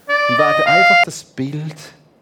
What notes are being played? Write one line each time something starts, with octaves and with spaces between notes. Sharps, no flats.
D5
D#5
F5